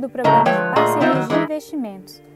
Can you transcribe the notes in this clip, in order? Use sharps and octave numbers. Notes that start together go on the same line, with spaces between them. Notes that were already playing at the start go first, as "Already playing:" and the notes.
A2 C#3 F#3 A3 D#5 A#5
F3 G#3 B4 C#5 G5
A#2 A3 F4 G#4 D#5 F#5
B3 C4 D#4 F4 E5
D#3 F#3
E3 G#3 C4 D#4 E4